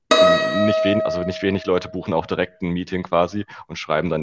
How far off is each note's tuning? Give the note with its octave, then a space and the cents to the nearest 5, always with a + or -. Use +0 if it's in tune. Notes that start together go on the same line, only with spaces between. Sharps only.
D#5 +40